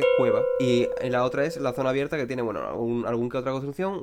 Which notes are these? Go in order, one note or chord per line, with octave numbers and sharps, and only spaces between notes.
B4 C5